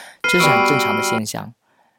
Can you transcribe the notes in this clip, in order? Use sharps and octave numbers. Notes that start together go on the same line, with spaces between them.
B4 F6 C7 D#7
G3 B3 F#4 E6 D7 D#7